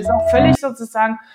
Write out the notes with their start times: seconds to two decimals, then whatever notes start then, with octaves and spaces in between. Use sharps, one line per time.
0.05 E2 E5
0.19 E5
0.35 C3 G3 C4 F#5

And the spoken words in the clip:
ist auch völlig sozusagen